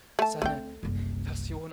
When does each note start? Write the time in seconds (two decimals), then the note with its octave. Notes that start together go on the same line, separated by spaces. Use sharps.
0.19 A3 A5
0.42 D2 A3 C4 G5
0.83 F#1 C2